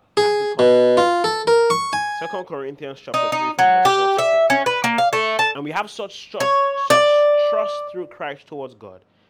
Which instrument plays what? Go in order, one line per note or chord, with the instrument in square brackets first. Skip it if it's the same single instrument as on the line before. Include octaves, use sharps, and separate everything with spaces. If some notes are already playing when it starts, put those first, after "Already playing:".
[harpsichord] G#4
B2
F4
A4
A#4
C#6
G#5
[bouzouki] D#4
D#4
F#3
G4
E5
C#4
B4
A#3
F5
A3
A5
C#5
D5